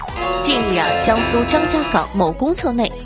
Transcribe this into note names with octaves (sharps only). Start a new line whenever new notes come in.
A#2 C6
F#3
A#5
G#2 E3
F2 D3 F3 A5
A5
G#5
F2 C3 E3 A5
A#2 F3 A#5
A5
A#5
E3